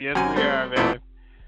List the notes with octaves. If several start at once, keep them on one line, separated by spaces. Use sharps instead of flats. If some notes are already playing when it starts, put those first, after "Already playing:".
F#2 C3 G#5
G3 A3 C4
E2 A#2 A3 C4 E4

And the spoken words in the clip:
yes, we are, man.